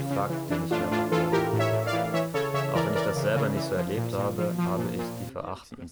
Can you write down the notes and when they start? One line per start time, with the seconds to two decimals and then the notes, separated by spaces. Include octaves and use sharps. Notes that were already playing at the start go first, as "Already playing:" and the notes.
Already playing: C#3 E3 F4
0.11 C#3
0.30 E3
0.50 E3 D4
0.71 A2 D4 F4
0.91 A2 D4 F4
1.12 E3 F4 A4
1.32 E3 G4 A#4
1.53 A2
1.59 C#5 E5
1.72 A2
1.86 D5 F5
1.93 E3
2.14 E3 C#5 E5
2.34 C#3 A4 C#5
2.54 C#3 C#5 E5
2.74 E3 A#4 D5
2.95 E3 A#4 D5
3.16 C#3
3.36 C#3
3.56 E3
3.77 F3
3.97 A#2
4.18 A#2
4.38 F3
4.58 F3
4.78 A#2
4.99 A#2